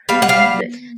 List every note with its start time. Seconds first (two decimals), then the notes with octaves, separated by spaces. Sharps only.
0.09 G3 F5
0.22 F#5
0.29 G3 F5